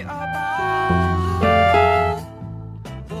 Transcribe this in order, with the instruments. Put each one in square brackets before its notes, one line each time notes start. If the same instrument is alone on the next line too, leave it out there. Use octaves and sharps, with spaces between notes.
[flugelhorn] G5
[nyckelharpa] F#4
[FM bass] F2
[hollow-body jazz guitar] A3 [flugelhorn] D5 [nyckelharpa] F5
[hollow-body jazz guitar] G#4 [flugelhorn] E5